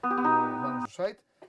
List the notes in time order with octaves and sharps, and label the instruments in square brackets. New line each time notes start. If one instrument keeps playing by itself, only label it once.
[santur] B3
G4
B3
D#4